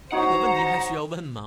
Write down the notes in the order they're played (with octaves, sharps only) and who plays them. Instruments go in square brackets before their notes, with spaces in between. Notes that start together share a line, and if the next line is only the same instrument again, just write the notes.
[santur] D#4 F#4 C#5 [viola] C5 A#5 [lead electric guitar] F#5